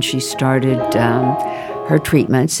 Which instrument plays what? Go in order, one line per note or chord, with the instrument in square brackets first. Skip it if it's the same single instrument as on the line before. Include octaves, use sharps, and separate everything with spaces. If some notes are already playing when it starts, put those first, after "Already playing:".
Already playing: [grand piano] E4
[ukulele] G#4
C5 D#5 G#5
G#4
[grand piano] D#4
[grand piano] E4 [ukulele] C5 D#5 G#5
[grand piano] F4
[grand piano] F#4 [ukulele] G#4
[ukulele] C5 D#5 G#5
F4
G#4 C#5
F4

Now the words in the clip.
she started um, her treatments.